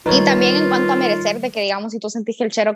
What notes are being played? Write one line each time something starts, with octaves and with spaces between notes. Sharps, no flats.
D#3 G3 D#4 F4 A#4 B4 C#5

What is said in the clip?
Y también en cuanto a merecer, de que digamos, si tú sentís que el chero